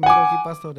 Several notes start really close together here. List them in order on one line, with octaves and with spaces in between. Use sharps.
F#5 G#5 D6